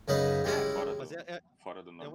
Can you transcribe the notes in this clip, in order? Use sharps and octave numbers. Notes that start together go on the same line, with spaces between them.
F#2 C#3 C#4 D#4 B4 B5
G3 G#3 C#4 E4